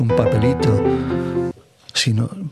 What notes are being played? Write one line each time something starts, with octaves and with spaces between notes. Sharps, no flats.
E2 B4
C5
E2
B4
C3 A4
B4
A4
C3 G4
F3 F4
F4